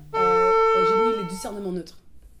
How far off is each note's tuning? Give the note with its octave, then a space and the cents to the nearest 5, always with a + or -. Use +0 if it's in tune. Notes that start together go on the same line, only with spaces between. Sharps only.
A4 +30